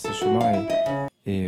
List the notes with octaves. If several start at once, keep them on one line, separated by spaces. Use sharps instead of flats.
A4
F#4
F5
E4
D#5
C#3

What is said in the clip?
ces chemins. Et, et,